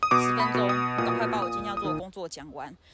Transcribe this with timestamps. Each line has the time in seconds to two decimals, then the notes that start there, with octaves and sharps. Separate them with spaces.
0.03 D#6
0.11 B2 D6
0.40 B5
0.54 B2
0.69 D#6
0.98 A#2 D#6
1.41 A#2 D#6
1.77 D#6
1.85 D#3